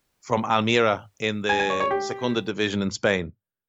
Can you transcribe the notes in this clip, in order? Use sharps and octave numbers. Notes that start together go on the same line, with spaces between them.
G#5
G#5
C#5
C#5
G4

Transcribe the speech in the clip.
from Almeria in the Segunda division in Spain.